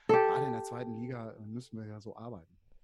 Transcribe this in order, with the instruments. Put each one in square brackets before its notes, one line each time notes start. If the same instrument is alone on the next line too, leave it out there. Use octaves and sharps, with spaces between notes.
[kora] G4 A4